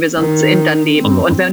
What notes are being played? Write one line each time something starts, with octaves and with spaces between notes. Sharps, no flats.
D#3
C4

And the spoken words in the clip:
wir sonst in, dann leben. Mhm. Und wenn